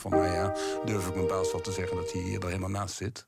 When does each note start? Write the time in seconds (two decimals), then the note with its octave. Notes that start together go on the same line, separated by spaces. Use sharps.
0.12 D#4 G4
0.73 A#4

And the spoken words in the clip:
Van, nou ja, durf ik mijn baas wel te zeggen dat hij hier er helemaal naast zit.